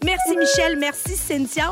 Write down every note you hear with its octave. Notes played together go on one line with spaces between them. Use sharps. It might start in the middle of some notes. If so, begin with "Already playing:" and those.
F#5
E4
C#5